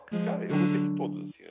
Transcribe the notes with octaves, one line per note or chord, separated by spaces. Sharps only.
F3 G#3
D3 F#3